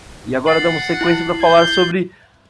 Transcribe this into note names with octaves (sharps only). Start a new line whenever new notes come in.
F#5 A6 C7 F#7
E4
G6